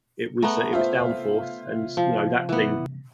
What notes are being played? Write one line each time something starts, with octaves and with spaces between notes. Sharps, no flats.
A3 B3 A#5
F4 C5 E5
F3
E3 B3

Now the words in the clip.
it was uh, it was downforce, and you know that thing.